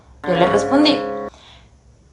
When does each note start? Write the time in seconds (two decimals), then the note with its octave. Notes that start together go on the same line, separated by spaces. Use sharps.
0.24 D3
0.35 C#3
0.46 G#2